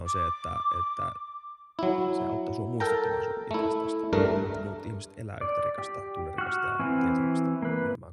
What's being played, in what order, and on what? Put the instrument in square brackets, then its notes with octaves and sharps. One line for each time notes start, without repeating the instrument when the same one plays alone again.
[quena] D6
[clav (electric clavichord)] F#3 E4
A4 A#4 G5 A#5
A3 E4
G2 A3 A#4
[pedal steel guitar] D5
G4
F#4 F6
E3 C4 E4 G#5
A#3 B4